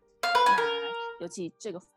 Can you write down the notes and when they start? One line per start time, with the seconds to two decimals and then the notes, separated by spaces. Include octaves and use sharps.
0.23 F5
0.35 B4
0.46 G#5
0.58 A#4